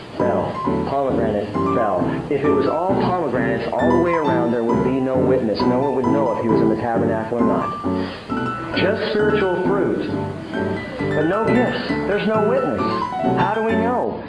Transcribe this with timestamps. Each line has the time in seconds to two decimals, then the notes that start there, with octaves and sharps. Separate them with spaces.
0.19 G2 F#3 A3 B5
0.54 C6
0.64 E2 D3 F#3 A3 B5
1.09 E2 D3 G3
1.54 F#2 E3 G3 C6
1.66 D6
1.78 C6
1.99 D2 C3 E3 A3
2.44 F#2 F#3 A3 D6
2.67 E6
2.89 C2 B2 F#3 A3
3.34 D2 C3 G3
3.79 E2 B2 G3 A6
3.90 B5
4.06 C6
4.13 B5
4.24 A2 E3 G3 A5
4.69 D2 C3 F#3 A3 B5
5.14 F#2 D3 G3
5.59 C2 B2 F#3 B5
5.82 A5
6.04 A2 E3 A3 B5
6.26 B5
6.49 D2 C3 E3 G3 B5
6.94 G2 D3 F#3
7.39 C2 C3 F#3 A3 C6
7.61 D6
7.84 F#2 F#3 A3
8.29 C2 B2 A3 E6
8.37 F#6
8.46 E6
8.74 G2 F#3 A3 F#6
9.19 E2 D3 A3 F#6
9.30 E6
9.40 F#6
9.64 C2 C3 E3
10.09 G2 D3 A3
10.54 G2 F#3 A3 G6
10.76 B6
10.99 G2 D3 G3 B6
11.11 A6
11.21 F#6
11.33 E6
11.44 C2 B2 F#3 A3 B6
11.55 A6
11.67 A6
11.89 D2 D3 A3 B6
12.12 F#6
12.34 A2 E3 G3 E6
12.57 E6
12.78 A2 F#3 A3 D6
12.91 C6
13.02 B5
13.12 F#5
13.19 E5
13.24 C2 C3 F#3 A3 F#5
13.39 A5
13.54 G6
13.69 F#2 F#3 A3 A6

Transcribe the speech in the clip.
bell, pomegranate, fell. If it was all pomegranates all the way around, there would be no witness. No one would know if he was in the tabernacle or not. Just spiritual fruit, but no gifts. There's no witness. How do we know